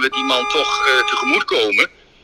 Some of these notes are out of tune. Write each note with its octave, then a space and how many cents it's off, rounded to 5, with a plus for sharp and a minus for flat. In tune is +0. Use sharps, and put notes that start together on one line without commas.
G#4 +0 D6 +30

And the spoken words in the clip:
we die man toch uh, tegemoetkomen?